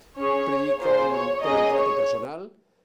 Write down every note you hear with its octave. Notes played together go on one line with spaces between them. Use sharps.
C#4 G#4 C#5
A#3 F4 G#4 C5
C#5
A#3 C#4 G#4 D#5
C#5